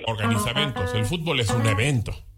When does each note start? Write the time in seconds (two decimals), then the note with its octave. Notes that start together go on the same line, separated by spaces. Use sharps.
0.24 A#3
0.35 G#3
0.56 G#3
0.76 B3
1.49 B3
1.60 C#4